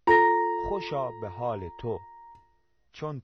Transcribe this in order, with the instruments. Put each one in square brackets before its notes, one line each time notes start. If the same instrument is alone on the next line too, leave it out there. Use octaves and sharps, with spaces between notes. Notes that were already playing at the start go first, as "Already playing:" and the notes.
[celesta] F4 A4 A#6 [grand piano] A#5